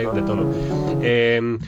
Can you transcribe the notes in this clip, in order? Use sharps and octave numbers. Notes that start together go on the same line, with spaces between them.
E3 G3
C#3 E3
C#3 E3
D3 F#3
C#3 E3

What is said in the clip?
Live de todo. Eh,